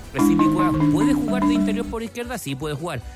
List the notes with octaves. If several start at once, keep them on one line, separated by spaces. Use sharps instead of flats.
G#3 D4 E4
D#4
D#3
D#4
D#3
D4
C4 D4
G3
D4
G3